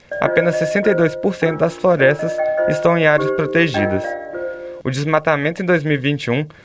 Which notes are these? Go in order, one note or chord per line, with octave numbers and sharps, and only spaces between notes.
D5
D4 F4 C5 D#5
D#5
F4 C5
D4 F4 A#4
D4 F4 A#4 D5
D#5
D#5 G5
F4 C5 D#5
D#4 G4 C5
D4 F4 A#4 D#5 G5
D5 F5
F4 C5